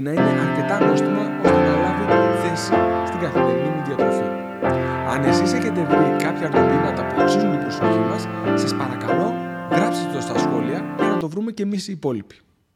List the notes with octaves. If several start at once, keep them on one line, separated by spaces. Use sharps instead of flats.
C3 F3 D4
D3 G3 C4 A4
F2 D3 F3 C4 A4
A2 G3 F4 A4 C5
F2 F3 A3 F4
F3 C4 G4 C5
G3 C4 F4 A4
F2 C3 F3 C4
G2 F3 D4 F4
D3 G3 F4 A4 C5
F2 C3 G3 F4 A4
D3 G3 F4 C5
A2 F3 A3
A2 G3 D4
F3 C4 F4 C5
F3 D4 F4 C5
D3 F3 A3 C4
F3 D4 G4 C5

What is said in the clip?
να είναι αρκετά νόστιμα ώστε να λάβει θέση στην καθημερινή μου διατροφή. Αν εσείς έχετε βρει κάποια αρτοποιήματα που αξίζουν την προσοχή μας, σας παρακαλώ γράψτε το στα σχόλια για να το βρούμε και εμείς οι υπόλοιποι.